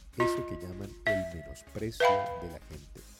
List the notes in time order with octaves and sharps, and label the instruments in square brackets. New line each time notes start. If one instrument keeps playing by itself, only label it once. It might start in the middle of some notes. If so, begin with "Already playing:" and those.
[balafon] F4 D#5 A#5
E5
B4 E5 F5 G5 B5